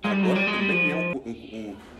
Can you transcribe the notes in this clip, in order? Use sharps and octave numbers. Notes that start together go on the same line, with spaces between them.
G#3
G3
F#3
G3
G#3
G3
F3